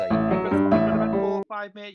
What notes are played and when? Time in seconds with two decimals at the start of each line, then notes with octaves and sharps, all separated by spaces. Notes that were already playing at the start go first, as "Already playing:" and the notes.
Already playing: E5
0.10 A1
0.31 F#3
0.51 G2
0.71 A1 E5
0.92 A1
1.13 G3